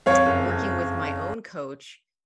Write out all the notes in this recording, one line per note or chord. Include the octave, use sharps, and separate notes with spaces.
F2 C#5 F5
F#1
F2